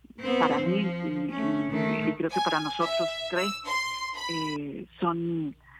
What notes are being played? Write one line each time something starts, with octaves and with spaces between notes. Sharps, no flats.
B3 C4
F3
A3 C#4
D#3 A3
G#5
E5
E6
C6
B5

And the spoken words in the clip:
para mí y, creo que para nosotros tres eh, son